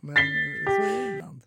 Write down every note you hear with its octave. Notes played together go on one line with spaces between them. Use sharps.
A6 B6 C7 G7
G4